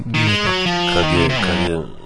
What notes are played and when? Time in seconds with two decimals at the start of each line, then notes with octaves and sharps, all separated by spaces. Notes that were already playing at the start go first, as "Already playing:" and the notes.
0.14 D#3
0.27 G#3
0.47 F#3
0.66 F3
1.03 D#3
1.16 C3
1.30 C3
1.42 F#2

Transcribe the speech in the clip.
nije tako. kad je, kad je